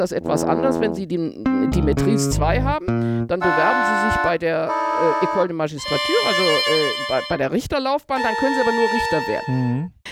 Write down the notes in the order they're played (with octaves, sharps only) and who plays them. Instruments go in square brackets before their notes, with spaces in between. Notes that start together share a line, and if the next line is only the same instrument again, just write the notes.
[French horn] E2
[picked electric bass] C4
C#2
C#3
G#1
A#2
[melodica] D4 F4 F#5 E6
D#4 E4 A4 D5
[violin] D5 C6
A#4 A5